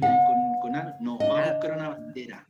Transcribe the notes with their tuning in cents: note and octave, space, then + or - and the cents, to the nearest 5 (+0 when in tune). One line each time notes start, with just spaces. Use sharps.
B3 +0 F#5 -40
D4 +0 D#5 +0